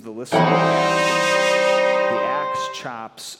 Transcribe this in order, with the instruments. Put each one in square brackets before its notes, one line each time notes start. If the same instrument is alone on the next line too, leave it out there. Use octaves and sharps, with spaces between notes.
[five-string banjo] E3 F#5 B5 [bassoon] G3 [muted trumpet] D#4 [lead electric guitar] C5 G5